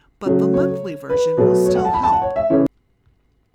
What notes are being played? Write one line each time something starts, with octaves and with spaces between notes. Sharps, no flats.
C#3 F#3 A3
C#5
B4
B2 F#3 A3
C#5
F#5
A5
B5
A5
F#5
C#5
E5
C#3 E3 A3 C#5